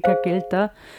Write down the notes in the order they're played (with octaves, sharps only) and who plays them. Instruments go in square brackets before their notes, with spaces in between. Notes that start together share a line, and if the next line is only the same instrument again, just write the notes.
[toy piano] G#4 C5 F5